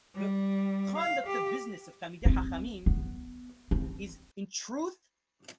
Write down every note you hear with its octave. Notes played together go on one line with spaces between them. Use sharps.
G3
F5
G4
C4
B3
C4